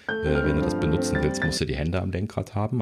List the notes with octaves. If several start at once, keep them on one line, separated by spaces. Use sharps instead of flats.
A3 G6
C4
F6
G2
F3
A3
C4
G3 A6
A6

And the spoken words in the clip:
Äh, wenn du das benutzen willst, musst du die Hände am Lenkrad haben.